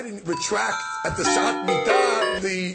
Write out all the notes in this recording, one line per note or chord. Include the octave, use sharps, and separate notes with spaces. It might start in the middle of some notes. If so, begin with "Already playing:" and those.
B5
A5 E6 F6 G6
D4 F#4 F5 A5
A#4 B4 G5
G4 G#4 A#4 C5 D5
F#4 D#5 C#6 A6